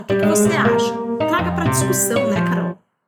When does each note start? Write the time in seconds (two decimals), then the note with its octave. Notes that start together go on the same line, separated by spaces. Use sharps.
0.10 G3
0.23 G#3
0.45 C3
0.65 A#3
1.20 D#4
1.39 F2
1.66 C3
1.81 G3
2.16 C#5
2.36 F3